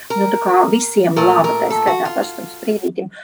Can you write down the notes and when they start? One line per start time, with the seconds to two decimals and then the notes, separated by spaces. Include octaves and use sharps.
0.10 A#4
1.16 A#2 A3 A#4
1.44 A#4
1.70 A4
1.87 F#4
2.05 F4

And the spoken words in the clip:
nu, visiem laba, tā skaitā pašam sprīdītim.